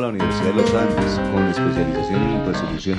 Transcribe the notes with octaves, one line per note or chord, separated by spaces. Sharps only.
G#2
G#2
A#3
D#4
G2
C4
G4
C3
C4
G#4
C#3
D#4
G1